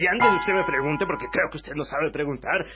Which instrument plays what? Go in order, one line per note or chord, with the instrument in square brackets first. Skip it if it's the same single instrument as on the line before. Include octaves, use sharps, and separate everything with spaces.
[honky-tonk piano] G#5 B5 F6 C7